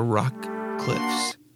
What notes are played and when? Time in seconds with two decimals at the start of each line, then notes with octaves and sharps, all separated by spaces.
0.18 G3 A3
0.81 A#3 D4 F#4 C6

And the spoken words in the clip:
rock cliffs